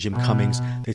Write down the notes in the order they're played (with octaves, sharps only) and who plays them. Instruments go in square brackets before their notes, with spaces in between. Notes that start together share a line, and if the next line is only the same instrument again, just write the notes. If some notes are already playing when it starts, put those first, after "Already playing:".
[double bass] B2